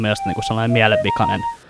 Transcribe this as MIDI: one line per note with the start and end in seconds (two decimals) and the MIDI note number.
0.12 0.50 79
0.68 0.84 76
0.89 1.00 75
1.06 1.48 82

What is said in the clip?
mielestä niinku sellainen mielenvikainen,